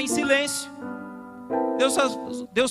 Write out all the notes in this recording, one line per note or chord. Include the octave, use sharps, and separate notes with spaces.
A#3 F4 F5
F6
C4 E4 A#4 B4 G5 A5
B3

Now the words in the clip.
em silêncio. Deus só, Deus